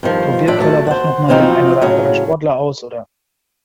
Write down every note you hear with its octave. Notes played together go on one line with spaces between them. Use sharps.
G2 D#3 F3
A2 F3 D4 D5 E5
F#3 A3 A5
C5 F#5
E3 F3 C4 D#4 F4 F#4
A2 C#3 F#3